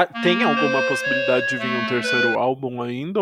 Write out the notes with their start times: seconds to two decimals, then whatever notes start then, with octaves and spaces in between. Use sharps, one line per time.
0.14 A#3
0.56 C5
1.03 C#5
1.59 A3
2.03 B4